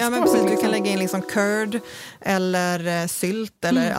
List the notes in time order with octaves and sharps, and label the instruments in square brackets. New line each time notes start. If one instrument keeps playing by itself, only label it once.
[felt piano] D#4 E4 F#4 B4 C#5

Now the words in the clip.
ja, men precis, du liksom. kan lägga in liksom curd eller eh, sylt eller Mm.